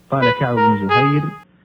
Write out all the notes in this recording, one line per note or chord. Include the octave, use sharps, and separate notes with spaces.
B4
A#4
G#4